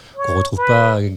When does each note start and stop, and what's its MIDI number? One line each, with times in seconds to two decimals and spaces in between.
0.16 0.47 73
0.58 0.92 71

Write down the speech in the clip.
qu'on retrouve pas